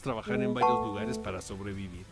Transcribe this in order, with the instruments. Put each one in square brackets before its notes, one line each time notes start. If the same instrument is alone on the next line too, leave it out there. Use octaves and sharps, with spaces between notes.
[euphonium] G#3
[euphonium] A3 [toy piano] B4 F#5 A5 C#6
[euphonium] A3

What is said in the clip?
trabajar en varios lugares para sobrevivir.